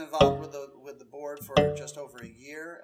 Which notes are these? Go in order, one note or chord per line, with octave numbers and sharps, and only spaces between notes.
C#3
D3